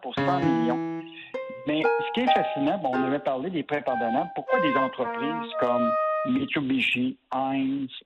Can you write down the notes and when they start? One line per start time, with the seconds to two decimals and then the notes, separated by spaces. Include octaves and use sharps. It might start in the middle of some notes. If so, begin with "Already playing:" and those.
0.17 C#3
0.42 E3
1.34 C5
1.84 A#4 G#5
2.27 D#5 G5 G#5
2.93 F4 G4 G#4
3.88 G5
4.47 C5
5.03 A#3
5.53 D#5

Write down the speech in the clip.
pour 100 millions. Mais ce qui est fascinant, bon, on avait parlé des prêts pardonnables. Pourquoi des entreprises comme Mitsubishi, Heinz,